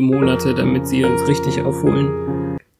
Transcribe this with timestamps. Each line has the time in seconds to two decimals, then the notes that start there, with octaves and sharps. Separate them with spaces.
0.12 G#4
0.22 F2 A#4
0.63 C#3 F3
1.04 F2 A#4
1.45 C#3 F3
1.85 F2 G#4
2.27 C#3 F3